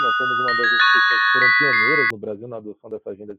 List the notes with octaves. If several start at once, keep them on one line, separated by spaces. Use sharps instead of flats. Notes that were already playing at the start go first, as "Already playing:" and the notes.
Already playing: D#6 F#6
A#6
G#6
C#6 F#6 A6
A#6
B6
C7